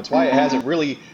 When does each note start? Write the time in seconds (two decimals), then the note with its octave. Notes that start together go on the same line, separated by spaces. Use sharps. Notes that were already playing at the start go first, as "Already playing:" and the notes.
0.13 C4
0.32 C4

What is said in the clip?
It's why it hasn't really